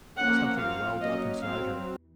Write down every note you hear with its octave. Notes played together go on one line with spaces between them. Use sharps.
F3 A#3 C#4 F#5
F3 C4 F5
F#3 A#3 C#4 D#5
F#3 C4 F5